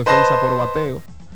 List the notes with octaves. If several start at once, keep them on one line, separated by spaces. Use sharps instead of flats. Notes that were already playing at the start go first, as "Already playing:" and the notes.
B4 C5 D#5 A5 C6 A#6